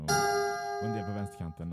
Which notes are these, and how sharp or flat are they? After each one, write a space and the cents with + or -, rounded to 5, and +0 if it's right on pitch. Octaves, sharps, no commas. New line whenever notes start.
G#4 -45 F5 +0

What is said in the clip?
och, och en del på vänsterkanten.